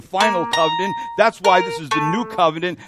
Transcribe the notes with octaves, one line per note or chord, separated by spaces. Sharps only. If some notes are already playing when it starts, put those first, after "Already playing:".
A#3
A#5
A#4
A3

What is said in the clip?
final covenant. That's why this is the new covenant.